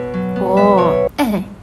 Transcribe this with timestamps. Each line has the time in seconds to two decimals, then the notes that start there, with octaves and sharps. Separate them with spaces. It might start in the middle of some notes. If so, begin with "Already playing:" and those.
Already playing: B2 B3 C#5
0.14 F#3
0.36 B3
0.57 B3 E5
0.77 B2 C#5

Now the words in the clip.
哦，哎，